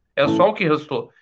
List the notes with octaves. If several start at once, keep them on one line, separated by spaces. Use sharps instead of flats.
A2 E3 A3 C#4 E4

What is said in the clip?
É só o que restou.